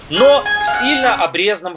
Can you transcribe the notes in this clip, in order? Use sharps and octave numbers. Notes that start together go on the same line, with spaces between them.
G#4 F6
G#5
G#4
F5
F#5
C#4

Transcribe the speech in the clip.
но в сильно обрезанном